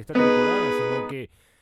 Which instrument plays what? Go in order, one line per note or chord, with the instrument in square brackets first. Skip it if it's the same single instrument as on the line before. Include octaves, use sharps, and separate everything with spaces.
[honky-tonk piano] B3 D#4 [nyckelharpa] G#4 B4